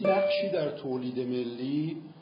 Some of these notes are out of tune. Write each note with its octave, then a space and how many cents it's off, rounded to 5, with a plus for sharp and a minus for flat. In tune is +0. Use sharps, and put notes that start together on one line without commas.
D5 +0